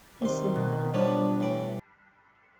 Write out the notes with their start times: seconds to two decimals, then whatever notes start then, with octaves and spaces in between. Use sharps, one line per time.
0.22 C2 D#3 C6
0.56 B2
0.94 F3 G3 B3 D4 C#5
1.40 A2 E3 D5